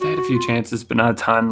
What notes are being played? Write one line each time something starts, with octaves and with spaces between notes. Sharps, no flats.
F#4
F#4
F4